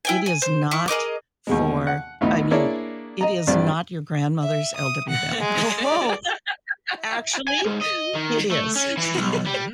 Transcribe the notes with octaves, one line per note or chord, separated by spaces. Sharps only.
E4 G5 G#5
G#5
C5
E4 C#6
G#4 A#4 D#5 D6
D#2 B2 G#3
F#5
A1 D2 B3 D#4
A#3 D4 E4 G#4 C#5 D5
D#5 A#5
A#1 G2 C4 D5
E5
D#6
F#5
G#3
D5
G#5
G#2
D#5
D#3
A3
C#4
E3
B1
G3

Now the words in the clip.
It is not for, I mean, it is not your grandmother's LWL. Actually, it is. Mm-hmm.